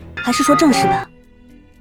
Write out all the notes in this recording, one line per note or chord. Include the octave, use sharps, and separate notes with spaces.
F6 A6 D#7
D#6
D#2 B6 C7
F2 C#4 G4
B2